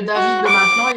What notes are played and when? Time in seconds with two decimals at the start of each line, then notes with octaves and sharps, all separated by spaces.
0.15 F#4
0.47 D6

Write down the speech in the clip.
David de maintenant, il